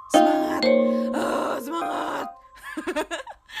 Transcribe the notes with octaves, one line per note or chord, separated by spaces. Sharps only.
D#4 F4 G5
A#3 C5 C#5
F5 G5 D#6